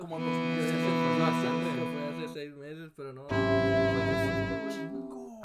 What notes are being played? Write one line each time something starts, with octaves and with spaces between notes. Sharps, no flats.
E3 B3
G1 G#2 C3 E3 F#3 C#4 E4 G4